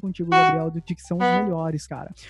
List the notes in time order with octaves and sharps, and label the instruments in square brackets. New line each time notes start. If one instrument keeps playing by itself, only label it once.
[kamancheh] F#4
B3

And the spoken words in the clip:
contigo, Gabriel, de que são os melhores, cara.